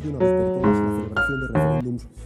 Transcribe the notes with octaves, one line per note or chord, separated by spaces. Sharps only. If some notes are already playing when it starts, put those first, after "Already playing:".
F#3
G#2
F6
D#2